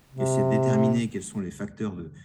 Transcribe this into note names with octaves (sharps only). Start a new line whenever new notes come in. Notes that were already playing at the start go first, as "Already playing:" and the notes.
C3